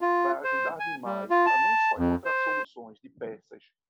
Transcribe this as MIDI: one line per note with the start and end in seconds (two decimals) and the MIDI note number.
0.01 0.31 65
0.44 0.68 72
0.80 0.95 80
1.05 1.24 55
1.30 1.46 65
1.46 1.92 81
1.98 2.15 41
2.25 2.62 72